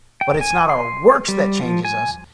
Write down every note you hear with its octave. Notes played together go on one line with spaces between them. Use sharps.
G5
G#5
C6
G3
F3
G#5